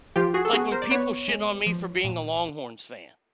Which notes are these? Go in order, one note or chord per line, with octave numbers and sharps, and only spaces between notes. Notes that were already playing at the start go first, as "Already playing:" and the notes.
F3 F4 G4
F#4 G#4
A4
B3 F#4 G#4
A#4 C5
D5
B3 B4 C#5
G#3
F3
A#2